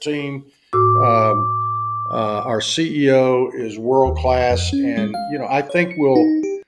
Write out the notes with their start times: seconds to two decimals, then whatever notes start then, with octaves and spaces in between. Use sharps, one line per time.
0.73 A2 F#4 D6 E6
4.06 D#2
4.50 F2
4.73 C#4
4.97 G#3
5.14 F5
5.69 C#5
5.91 C#7
6.15 D#4
6.43 G4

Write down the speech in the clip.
team. Um, uh, our ceo is world class and you know i think we'll